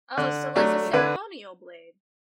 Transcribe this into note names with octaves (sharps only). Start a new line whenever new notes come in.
D3
F#3 A3 D4
D3 B4